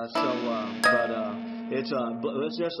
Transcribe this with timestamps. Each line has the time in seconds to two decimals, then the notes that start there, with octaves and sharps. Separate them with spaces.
0.15 A3 A#3 D4 E4 C#5
0.84 D#5 F5 G#6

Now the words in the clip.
so, but it's a it's just